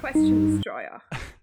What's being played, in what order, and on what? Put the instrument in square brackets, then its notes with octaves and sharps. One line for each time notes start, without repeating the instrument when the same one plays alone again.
[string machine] G2 [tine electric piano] D#4